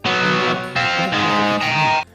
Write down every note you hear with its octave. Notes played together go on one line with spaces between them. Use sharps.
F#3 B3
C4 F4
G#2 G#3
G5 A#5